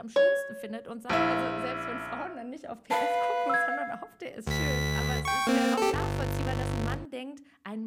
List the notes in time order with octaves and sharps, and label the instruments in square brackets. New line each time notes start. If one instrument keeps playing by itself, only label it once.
[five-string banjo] C#5
[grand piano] A#1 E4
[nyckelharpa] B4 [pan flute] F5 [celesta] A5
[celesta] E6 G#6
[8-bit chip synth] D2 B6
G5 C#6
A#3 C4
G4 A4
G1